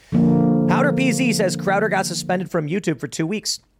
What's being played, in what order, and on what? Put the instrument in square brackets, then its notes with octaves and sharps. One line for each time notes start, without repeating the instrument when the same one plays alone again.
[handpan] D3 F3 A#3